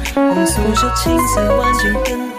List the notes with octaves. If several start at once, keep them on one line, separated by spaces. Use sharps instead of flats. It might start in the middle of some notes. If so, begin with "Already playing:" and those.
C#4
E4
C2
A3
E6
E4
C6
D#5
C#5
C#6
A6
C5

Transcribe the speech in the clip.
红酥手，青丝万千根，